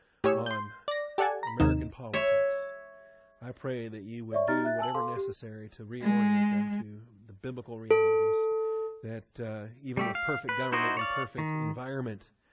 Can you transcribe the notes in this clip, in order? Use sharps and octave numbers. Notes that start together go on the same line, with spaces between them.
A2 G4 G#4 C#5 E6
C6 G6
D5 A#6
G4 A4 D5 F#5 G#5 A5
A#5 B5
D#2 G#2 C3 D#3 D#4 E7
C#5 E5
C#5 D5 E5 C#6
D#4 G4 D#5 A#5 F6 A6
E5 F#6 A6
G#5 A5 E6 F#7
A4 F5 C6 D6
G4
G#3
A4
G3 A3 G4
F5
B4
D#4 E4 F#4 C5 D#5
C#5 D5 F5
D#3